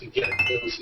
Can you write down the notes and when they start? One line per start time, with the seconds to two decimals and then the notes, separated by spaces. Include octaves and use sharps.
0.24 D#7
0.32 C7
0.39 E7
0.46 F#7